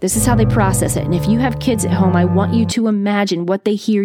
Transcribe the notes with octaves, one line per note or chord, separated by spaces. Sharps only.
G#1 B2
D2
G2 F3